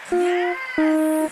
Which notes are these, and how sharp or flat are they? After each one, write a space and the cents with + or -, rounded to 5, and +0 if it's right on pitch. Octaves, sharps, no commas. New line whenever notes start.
F4 +25
D#4 +5